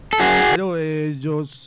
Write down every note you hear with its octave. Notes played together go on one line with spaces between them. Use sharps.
A4
F#2 F#4 G#4